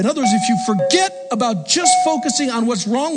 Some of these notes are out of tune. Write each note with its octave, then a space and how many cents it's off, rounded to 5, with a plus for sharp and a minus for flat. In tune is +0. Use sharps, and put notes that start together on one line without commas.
F#5 +20
C#5 -30
F#5 -15